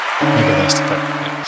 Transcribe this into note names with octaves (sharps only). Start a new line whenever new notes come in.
D3 C#4 D#4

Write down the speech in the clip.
Ja.